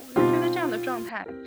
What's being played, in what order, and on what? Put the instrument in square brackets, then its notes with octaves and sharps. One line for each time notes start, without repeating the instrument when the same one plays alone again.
[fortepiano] B2 G3 C4 D#4 G4 [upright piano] F4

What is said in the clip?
我就觉得这样的状态